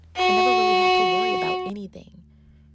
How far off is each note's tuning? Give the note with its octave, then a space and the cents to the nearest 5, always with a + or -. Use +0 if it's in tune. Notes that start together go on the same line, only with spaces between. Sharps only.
F#4 -10